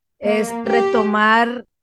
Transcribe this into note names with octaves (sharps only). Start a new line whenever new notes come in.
A#3
G4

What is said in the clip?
es retomar